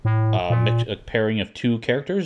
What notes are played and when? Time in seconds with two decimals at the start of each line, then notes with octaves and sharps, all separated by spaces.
0.05 A2
0.50 A#2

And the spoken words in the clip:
uh, mix, a pairing of two characters.